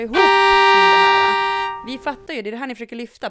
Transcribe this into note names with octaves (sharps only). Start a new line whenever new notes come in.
G4 A#5